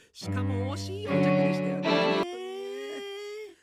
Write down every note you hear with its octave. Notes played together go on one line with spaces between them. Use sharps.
G2
D3 F#3 C#4
F3 G3 A3 D4 E4